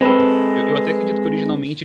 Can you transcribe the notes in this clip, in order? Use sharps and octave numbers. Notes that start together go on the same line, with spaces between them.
G#3 C4 A4 B4